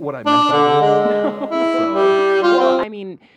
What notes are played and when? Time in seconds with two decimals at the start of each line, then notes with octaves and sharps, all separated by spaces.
0.26 D4
0.53 D3
0.81 G#3
1.51 E4
1.93 G3
2.43 F4
2.59 C4